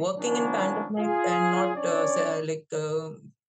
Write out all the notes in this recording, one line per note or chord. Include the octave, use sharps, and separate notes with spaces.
D#3 F3 A#3 B3 C#4 D4
F4 G#4
C#4 D4 C#5 D5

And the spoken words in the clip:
working in pandemic and not uh, like uh,